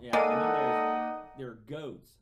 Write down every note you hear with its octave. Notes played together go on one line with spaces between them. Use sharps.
G#3 A#3 D#4 A4 D5 D#5 F#5 D#7